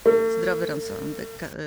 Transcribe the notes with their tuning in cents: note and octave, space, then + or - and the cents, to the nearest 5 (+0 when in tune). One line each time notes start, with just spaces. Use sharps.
A3 +45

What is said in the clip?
Zdrowy rozsądek y,